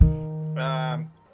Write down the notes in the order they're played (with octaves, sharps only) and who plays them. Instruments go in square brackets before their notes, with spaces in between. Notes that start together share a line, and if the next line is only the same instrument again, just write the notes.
[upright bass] D#3